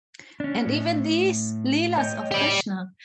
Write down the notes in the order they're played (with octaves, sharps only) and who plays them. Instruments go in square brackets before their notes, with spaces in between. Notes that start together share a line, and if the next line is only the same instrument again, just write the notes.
[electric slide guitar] C#4 D4
A2
C#5 D#5 G5
[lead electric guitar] G4 D5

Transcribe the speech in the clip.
And even these Leelas of Krishna,